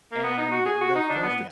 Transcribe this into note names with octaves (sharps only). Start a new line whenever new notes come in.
A#3
B3
D#4
F#4
G#4
F#4
D#4
D4
B3